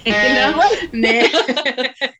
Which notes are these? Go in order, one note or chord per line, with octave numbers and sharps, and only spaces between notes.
G#3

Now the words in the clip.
là. Mais,